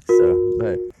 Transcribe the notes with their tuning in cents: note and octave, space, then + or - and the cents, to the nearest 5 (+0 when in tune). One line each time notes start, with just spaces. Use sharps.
F#4 -35 A#4 +0